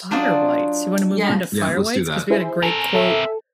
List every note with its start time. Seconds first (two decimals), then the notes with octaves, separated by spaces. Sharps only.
0.11 F#3 D4 F4 C5 D5 D#5
2.30 E4 G#4 C5
2.63 C4 A4 A#4 G#5 F7
2.95 A4 E5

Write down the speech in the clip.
fire whites. You want to move on to Yes. Yeah, fire whites because we got a great quote